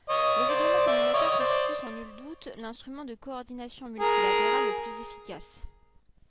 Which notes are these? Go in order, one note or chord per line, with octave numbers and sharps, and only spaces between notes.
C#5 D#5
C5 D5
D5 E5
C#5 D#5
C#5
C5 D5
G#4 A#4